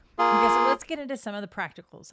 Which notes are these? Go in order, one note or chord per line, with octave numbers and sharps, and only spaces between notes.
A#3 F4 G#4